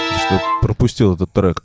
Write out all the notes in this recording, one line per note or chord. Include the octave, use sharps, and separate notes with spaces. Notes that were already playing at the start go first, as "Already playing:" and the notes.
Already playing: E4 A#4 E5 A5
G5
C6